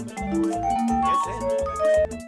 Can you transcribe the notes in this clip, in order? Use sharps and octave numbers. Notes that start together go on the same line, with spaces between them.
G3
E4
F5
G5
A#3
G5
C#6
A#5
C#5
D#6
D#5